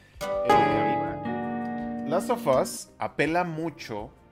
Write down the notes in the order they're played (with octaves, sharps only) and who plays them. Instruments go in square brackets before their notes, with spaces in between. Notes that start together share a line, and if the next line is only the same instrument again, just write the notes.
[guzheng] G3 B3 B5
[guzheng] G#2 D3 F3 [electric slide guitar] E4 [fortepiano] G#4
[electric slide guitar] A#3 D4 F#4
[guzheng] C5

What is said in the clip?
ok, em, va. Last of Us apela mucho